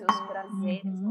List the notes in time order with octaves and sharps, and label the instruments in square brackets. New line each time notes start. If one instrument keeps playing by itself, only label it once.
[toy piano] C#6